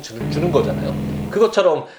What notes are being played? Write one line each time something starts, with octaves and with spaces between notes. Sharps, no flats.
E1 D3 G#3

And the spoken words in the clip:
주는, 거잖아요. 그것처럼